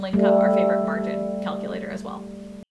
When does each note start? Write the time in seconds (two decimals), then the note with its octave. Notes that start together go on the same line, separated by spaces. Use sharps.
0.13 G3 A3